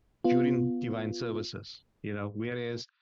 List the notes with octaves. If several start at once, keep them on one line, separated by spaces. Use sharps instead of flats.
B3 F4